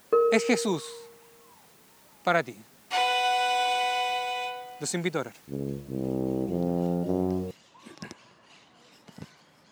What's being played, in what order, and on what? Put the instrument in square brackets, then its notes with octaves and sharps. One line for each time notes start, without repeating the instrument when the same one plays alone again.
[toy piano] A#4
[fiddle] B4 F#5
[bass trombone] C#2
C2
F2
F#2